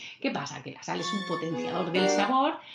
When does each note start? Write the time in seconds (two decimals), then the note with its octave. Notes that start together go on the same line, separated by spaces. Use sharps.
0.99 F3 C#6 A6
1.50 B3 G#4
1.95 G3 D4 F#4 A#4 C7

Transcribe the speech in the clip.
¿Qué pasa? Que la sal es un potenciador del sabor,